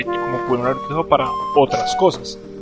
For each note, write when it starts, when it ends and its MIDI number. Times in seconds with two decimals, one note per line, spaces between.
0.06 0.55 65
0.63 1.02 85
1.21 1.56 84
1.70 2.00 78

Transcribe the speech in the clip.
como pudieron haber utilizado para otras cosas.